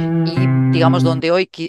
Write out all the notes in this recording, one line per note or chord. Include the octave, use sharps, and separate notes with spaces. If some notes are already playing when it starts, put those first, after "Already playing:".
Already playing: E3
C3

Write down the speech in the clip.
y digamos donde hoy,